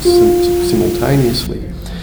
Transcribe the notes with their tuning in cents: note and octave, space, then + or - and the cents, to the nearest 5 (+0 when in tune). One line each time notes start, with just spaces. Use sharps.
F4 +10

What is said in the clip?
sim- simultaneously.